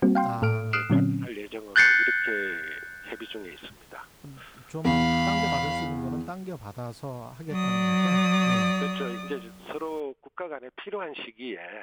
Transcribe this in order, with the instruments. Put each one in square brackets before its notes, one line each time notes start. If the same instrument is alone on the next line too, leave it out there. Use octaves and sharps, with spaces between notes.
[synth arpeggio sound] G3 A#3 C4 F#4
F5 G5 C6
A2 A4 F6 D7
D#6 F6 F#6 C7 D7 E7
A#2 D3 F#3 C4 C#4
[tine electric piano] F#6 G6 A6 C7 C#7
[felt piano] E2 [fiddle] F5 B5
[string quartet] F#3 D5 D#6